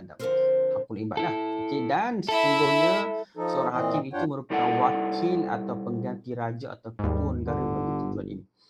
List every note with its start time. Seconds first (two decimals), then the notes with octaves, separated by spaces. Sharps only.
0.19 D3 F3 C4 A4 A#4 C5
1.17 E4 A4
2.28 E4 A4 E5
3.37 F3 D#4 A4
3.71 A#2 E3 C4 D#5
4.13 G2 D4 F4 C#5 F#5 G5
4.50 C2 G3 E4 A4 D5 F#5
6.99 D#2 G#2 G3
7.44 G1 D3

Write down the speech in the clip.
Adam hakul ibad lah. Okay. Dan sesungguhnya seorang hakim itu merupakan wakil atau pengganti raja atau ketua negara bagi tujuan ini.